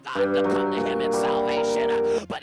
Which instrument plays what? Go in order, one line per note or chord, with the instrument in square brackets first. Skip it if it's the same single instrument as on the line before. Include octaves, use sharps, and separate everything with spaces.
[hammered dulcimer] G2
F#3
A#2
G3
A#4